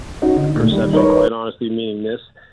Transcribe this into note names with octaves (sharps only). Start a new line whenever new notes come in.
C#4 D#4 F#4
D3
A#2 A3
D#3 G3 D#4
D#4 A#4 B4 C#5